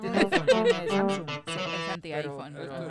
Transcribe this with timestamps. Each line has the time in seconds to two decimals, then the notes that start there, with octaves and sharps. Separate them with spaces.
0.14 F#2 G3
0.33 E3
0.51 F#3 A3
0.71 E3
0.90 D3 G3
1.09 D3
1.28 D3
1.48 E3
1.58 F#3
1.67 E3